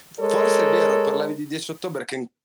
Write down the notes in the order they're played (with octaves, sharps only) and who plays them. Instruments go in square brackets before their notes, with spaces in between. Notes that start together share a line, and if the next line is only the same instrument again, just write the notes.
[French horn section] G#3 A4 A#4 C#5